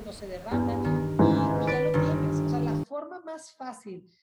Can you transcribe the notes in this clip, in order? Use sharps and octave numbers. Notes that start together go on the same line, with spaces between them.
E2 G2
D#3
G#2 C#3 E3
B4 D5 D7
G1 D#3